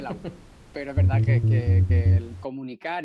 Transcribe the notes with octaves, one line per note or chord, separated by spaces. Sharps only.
F#2
A2
A#2
A2
F#2
F2
F#2